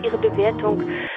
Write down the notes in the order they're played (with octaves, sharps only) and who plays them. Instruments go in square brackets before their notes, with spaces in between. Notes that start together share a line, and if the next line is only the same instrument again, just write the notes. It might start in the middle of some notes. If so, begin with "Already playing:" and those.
Already playing: [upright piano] E2 F#3
A2
D#3
D#2
[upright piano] B2 [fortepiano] F3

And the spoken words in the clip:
Ihre Bewertung?